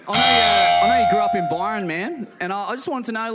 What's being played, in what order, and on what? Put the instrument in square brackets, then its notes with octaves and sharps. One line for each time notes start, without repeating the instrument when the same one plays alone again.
[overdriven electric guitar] F5 G5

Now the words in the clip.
I know you. I know you grew up in Byron, man, and I, I just wanted to know,